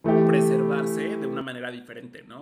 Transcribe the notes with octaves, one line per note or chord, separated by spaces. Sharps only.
E3 A3 E4 G4